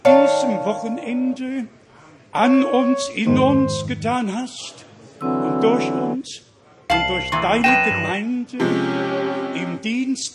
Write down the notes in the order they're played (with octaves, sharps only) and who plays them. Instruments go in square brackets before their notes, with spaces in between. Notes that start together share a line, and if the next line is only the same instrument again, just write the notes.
[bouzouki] D#3 D4 C#5 F5
[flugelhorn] C#5
[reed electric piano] F2 G#2 D#3 [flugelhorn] C5
[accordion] D3 E3 F#3 [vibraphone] C4 E6
[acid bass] C2 [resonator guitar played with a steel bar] F5 A5 [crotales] C7 F#7
[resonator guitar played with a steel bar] A#2 E3
[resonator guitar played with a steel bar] F#2 B4 G5 [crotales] A#6 D#7 E7
[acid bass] G2
[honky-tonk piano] C3 F3 G#3 [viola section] C#4 G4